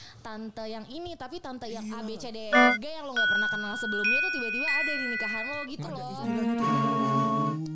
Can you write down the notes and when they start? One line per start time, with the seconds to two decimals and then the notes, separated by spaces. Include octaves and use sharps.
2.53 B3 D5 F#6 C7
3.16 F#6
4.04 D#7
4.68 B6
6.21 A#3
6.61 C#3 A3 C#6